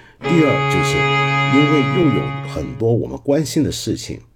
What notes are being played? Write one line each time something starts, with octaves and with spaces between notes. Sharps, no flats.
C#3 G#4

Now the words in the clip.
第二就是因为又有很多我们关心的事情，